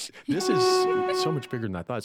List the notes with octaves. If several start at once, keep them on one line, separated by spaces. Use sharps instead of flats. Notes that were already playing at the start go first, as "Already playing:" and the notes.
F#4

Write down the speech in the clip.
this is so much bigger than I thought.